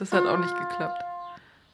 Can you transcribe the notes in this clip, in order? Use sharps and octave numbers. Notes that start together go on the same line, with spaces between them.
F4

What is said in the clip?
Das hat auch nicht geklappt.